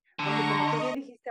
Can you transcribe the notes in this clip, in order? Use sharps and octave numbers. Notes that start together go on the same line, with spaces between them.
D3 A#5 C#6
D#5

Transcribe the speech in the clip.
porque como tú bien dijiste